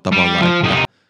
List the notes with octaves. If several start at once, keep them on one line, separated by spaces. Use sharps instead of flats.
G3
F3
C3 D#4